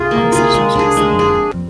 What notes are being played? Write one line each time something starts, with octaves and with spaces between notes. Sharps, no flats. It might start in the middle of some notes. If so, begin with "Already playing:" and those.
Already playing: F4 G#4
A#3
F4 G#4
G#3
D4 G#4
G#3
D4 G#4